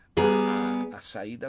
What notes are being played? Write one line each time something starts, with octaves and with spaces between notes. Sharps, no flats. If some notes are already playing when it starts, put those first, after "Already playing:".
G3 B3 G#4 A#5